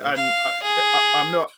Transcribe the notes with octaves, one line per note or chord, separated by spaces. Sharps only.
F5
G#4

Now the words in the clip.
and I, am not.